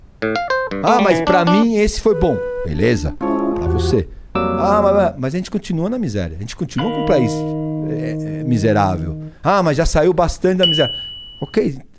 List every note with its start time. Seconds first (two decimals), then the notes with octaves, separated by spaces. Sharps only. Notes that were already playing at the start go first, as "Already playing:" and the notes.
0.22 A2
0.36 F5
0.50 C5
0.71 G2
0.87 A3
0.99 G3
1.11 E3
1.27 D4
1.47 D4
2.10 B4
2.72 D4
3.21 F3 G#3 C#4 E4 C#5
3.66 E2 F#4 G4
4.35 F2 F#3 G3 A#3 D6 E6
6.78 D#3 A#4 F5 B5 F#6
10.63 F#7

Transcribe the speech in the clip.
Ah, mas pra mim esse foi bom. Beleza, pra você. Ah, mas, mas a gente continua na miséria. A gente continua com um país é, é, miserável. Ah, mas já saiu bastante da miséria. Ok,